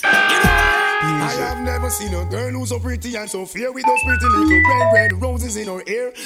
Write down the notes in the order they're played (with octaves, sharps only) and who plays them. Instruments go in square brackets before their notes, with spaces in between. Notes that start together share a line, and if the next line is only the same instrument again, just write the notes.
[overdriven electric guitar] G#4 G5
[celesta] A5
E7
F#6
D#6
D#4
B6
B5
E5
A#6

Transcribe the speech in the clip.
You know why? I have never seen a girl who's so pretty and so fair with those pretty little red, red roses in her hair.